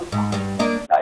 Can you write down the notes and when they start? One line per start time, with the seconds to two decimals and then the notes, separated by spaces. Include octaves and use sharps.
0.12 G#2
0.32 G2 G3
0.59 A#3 D4 D#5